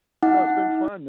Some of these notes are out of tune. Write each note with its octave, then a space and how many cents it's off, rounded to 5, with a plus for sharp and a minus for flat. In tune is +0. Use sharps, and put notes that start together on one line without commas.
D#4 +40 F#5 +0 D6 +0